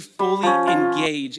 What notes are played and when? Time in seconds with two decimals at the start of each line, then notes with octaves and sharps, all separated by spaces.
0.19 G3 B5
0.43 F3 C#4
0.67 F4